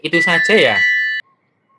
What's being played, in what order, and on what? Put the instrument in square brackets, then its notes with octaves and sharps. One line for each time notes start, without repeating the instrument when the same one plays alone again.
[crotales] B6
A6
F#7
B6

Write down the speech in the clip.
itu saja ya.